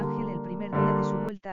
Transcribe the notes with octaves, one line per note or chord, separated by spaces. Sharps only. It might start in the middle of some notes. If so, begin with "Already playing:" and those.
Already playing: D3 G3 A#3
D3 G3 A#3